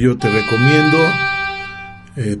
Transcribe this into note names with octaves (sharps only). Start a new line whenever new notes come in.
G4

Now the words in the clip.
yo te recomiendo eh,